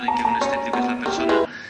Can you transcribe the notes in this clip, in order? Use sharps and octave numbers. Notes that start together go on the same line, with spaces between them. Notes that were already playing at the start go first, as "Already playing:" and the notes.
Already playing: B3
A#5
A#5
C#4 C#5
B3
A#3 G4
E4
G#3 B4